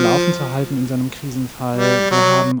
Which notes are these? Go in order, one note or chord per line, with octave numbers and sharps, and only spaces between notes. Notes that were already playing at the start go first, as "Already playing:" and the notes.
Already playing: F3
G3
F#3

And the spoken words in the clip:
Laufen zu halten in so einem Krisenfall. Wir haben